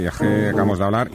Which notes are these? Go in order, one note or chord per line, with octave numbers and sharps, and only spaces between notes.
C3 D#3 A#3 D#4
A2 A3 D#4 G4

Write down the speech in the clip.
IAG acabamos de hablar.